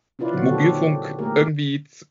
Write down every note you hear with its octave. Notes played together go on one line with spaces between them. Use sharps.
C#4 E4 F4 B4 D5
A#2 D3 F#3 C4 F#4
D#3 C4 G4 A4
A3 A#3 G4 G#4 A#4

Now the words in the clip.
Mobilfunk irgendwie